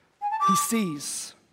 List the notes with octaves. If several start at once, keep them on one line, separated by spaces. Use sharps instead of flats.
G#5
A5
D6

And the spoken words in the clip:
He sees